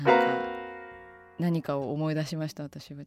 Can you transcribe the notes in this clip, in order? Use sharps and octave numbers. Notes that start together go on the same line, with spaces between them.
A#3 C4 F#4 B4 F5 A#5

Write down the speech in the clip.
なんか何かを思い出しました私は。